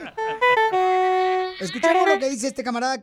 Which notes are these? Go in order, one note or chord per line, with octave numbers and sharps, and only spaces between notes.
A4
B4
A4
F#4
E4
F#4
G4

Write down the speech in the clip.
Escuchemos lo que dice este camarada.